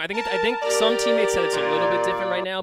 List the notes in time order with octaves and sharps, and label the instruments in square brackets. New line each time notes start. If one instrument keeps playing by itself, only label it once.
[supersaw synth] A#4 A5
[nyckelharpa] G4 A#4 [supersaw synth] D5
[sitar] A#2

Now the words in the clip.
I think it, I think some teammates said it's a little bit different right now,